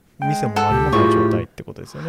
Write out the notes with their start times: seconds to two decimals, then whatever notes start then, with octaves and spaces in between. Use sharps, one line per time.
0.22 G#3 G5
0.56 A4 F#5
0.70 C#2 G4
0.93 A2 E4 F4 G#4 C#6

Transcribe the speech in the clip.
店も何もない状態ってことですよね。